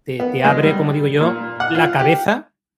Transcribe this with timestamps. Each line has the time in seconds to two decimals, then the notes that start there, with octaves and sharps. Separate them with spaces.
0.20 B3
0.44 G#3
0.63 G3
1.21 A#2
1.60 F#5
1.75 F4
1.99 G4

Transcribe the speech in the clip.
eh, te, abre, como digo yo, la cabeza